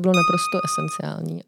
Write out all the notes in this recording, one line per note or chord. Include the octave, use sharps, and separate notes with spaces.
D#6